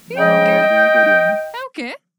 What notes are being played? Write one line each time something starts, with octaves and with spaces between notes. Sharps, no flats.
C#3 F3 G#3 D#5 G5